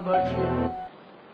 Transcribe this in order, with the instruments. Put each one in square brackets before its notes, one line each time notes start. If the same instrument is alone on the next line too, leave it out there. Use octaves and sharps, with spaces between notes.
[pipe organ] E2 B2 A3 C4 [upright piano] F#5